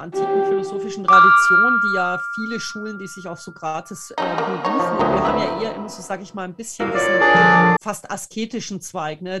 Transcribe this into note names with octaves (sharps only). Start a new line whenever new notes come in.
G4
D6 F6
G3 C#4 D#4
A#3 B3
D#4 C#5
F3
D2 F#3 B3 G4 A#4
C4 E4 B4 E5
E4 F#4 A#4 F5
F4 C#5 D5
D4 G#4 A#4 D5
F3 A4 A#4